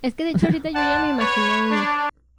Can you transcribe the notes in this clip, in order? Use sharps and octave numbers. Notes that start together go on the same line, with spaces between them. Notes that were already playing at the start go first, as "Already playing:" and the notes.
C5 D5 F#5 A5
B4 C#5
D4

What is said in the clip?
Es que de hecho ahorita yo ya me imaginé uno.